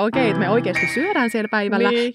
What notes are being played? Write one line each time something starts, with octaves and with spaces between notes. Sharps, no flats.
C3 E3
A#6 C#7 D7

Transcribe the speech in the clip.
okei, että me oikeasti syödään siellä päivällä niin.